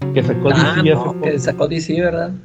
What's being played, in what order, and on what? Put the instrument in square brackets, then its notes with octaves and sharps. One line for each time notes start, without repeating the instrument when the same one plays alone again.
[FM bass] C#3 [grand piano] F#3
[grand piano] F3
[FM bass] B2
[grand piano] F#3
[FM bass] A#2 [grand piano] F#3
[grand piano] F3
[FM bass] G#2
[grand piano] F#3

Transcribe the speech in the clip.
Que sacó Ah, DC hace no, poco. que sacó DC, ¿verdad?